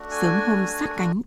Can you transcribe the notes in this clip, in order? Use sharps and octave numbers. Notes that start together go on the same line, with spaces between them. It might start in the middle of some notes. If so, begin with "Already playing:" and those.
Already playing: A3 D4 F#4
G#5
G#5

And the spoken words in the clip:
sớm hôm sát cánh